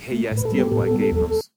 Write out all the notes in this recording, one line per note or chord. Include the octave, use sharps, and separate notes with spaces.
A3
A2
B4
A4
G3 B3
G4
A2 A4
G3 B3
E2